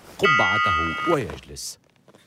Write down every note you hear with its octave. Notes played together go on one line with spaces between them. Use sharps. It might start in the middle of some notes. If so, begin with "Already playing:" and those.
D#6 F6 B6 C#7 E7 F#7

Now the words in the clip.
قبعته ويجلس.